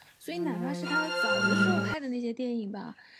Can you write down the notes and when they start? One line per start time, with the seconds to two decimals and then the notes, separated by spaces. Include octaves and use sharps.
0.25 F3
0.84 C5 A5 F6
1.24 A2 G3 G#3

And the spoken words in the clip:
所以，哪怕是他早的时候拍的那些电影吧，